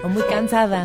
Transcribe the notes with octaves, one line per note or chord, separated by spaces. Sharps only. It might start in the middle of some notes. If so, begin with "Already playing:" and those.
Already playing: B4
B4 C#5